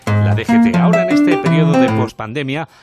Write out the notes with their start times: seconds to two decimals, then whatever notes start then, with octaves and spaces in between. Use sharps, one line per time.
0.07 G#2
0.49 A#3
0.74 F3
0.93 E5
1.11 D4
1.31 G4
1.46 E3
1.74 C4
1.88 A2